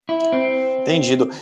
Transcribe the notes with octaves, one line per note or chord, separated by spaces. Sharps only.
E4
C4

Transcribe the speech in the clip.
Entendido.